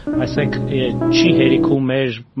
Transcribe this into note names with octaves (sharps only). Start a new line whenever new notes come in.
D4
C2 D#4
B2 G#3 C#4
C2
B2 G#3 C#4
D3 E4
F#3 B3 D#4 G4
D3